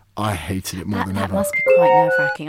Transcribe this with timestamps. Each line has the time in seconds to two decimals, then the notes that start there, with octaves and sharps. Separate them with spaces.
1.34 D5
1.53 C7
1.66 G#4 A4 C5 E7
1.79 F#5 A#5
2.10 G#5 F#6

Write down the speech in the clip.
I hated it more That, than that ever. That must be quite nerve wracking.